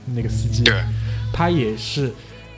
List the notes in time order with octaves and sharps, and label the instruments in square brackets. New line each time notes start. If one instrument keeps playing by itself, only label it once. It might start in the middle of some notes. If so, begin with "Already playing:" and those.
[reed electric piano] C2 A2